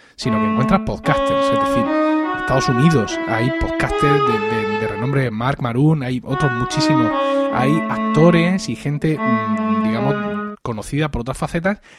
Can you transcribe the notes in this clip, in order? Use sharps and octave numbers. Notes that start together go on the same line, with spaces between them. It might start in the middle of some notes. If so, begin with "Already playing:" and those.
A3
C#4
D#4
F#4
E4
G#4
A4
F#4
D#4
C#4
A3
A3
A3
A3
G#3